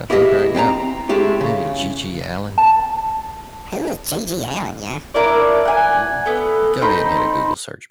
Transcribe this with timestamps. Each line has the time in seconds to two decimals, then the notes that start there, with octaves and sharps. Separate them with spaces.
0.10 E4 G4 G#4 D#5 E5
0.55 C4 G5 A5 A#5
1.09 G#3 A3 E4 G4 G#4
1.41 C#3
2.58 A5
5.14 D4 E4 A#4 D5
5.65 F#5 G#5
6.26 A3 B3
6.81 C4 D#4 B5 C6